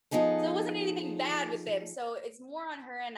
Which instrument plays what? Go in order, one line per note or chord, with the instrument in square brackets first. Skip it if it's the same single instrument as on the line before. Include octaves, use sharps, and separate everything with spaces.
[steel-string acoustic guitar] F3 B3 D#4 G#4 A4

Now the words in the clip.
So it wasn't anything bad with them. So it's more on her end.